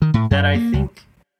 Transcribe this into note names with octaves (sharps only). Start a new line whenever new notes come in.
D#3
A2
F#2
A#3
C#2